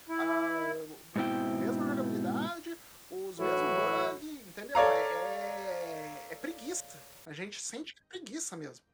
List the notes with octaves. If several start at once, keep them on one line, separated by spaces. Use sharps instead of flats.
E4
G#2 B2 C4 E4 G5
A2 E3 F#3 E4 F#4
A4 C#5 D5 F5 A#5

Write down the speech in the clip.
a mesma jogabilidade, os mesmos bugs, entendeu? É, é, é preguiça. A gente sente que é preguiça mesmo.